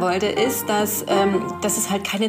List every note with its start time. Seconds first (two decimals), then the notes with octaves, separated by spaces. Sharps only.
0.09 F2
0.26 D3
0.36 G4
0.44 G2 A#4
0.62 D3
0.79 G2
0.97 D3
1.11 F4
1.15 F2 G4
1.32 D3 F4
1.50 F2
1.67 D3
1.85 F2